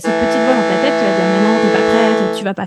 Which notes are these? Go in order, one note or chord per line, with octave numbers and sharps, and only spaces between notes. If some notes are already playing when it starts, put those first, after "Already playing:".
E3 A3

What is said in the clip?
cette petite voix dans ta tête qui va dire mais non, t'es pas prête, tu vas pas